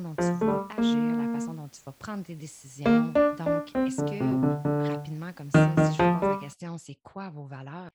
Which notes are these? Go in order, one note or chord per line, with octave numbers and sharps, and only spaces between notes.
F3
A3
G3
A#3
A#3
D4
D4
C4
D3
C3
C3
D3
D3
D#3
D#3
F3
G3